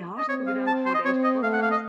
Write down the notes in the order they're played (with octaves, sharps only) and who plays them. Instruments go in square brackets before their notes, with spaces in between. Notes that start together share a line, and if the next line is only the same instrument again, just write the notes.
[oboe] D#5
[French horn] C4 [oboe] C#5
[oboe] F5
A5
C5
D#5
[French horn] C4 [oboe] C#5
[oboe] D#5
[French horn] A3 [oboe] F5
[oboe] F#5
F5
D#5